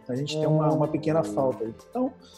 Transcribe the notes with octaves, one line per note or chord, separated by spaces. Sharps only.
D#3
G#2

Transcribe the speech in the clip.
A gente tem uma, uma pequena falta. Então,